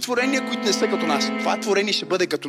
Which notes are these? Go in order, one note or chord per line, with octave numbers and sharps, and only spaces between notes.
A3 B3 C4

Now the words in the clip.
творения, които не са като нас. Това творение ще бъде като